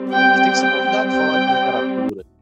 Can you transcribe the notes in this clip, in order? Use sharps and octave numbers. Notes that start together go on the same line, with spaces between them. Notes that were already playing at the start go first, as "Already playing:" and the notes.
Already playing: G3 C4
G5
G5
G5